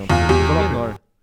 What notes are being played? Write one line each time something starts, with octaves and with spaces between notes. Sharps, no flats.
E2 F4
E2 G4